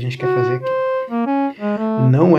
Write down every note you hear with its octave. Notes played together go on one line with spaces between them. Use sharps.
F#4
C5
A#3
C#4
G#3
A3